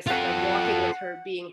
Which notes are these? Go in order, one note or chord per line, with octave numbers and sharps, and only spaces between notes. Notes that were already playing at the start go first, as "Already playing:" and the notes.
F4 A4 F#5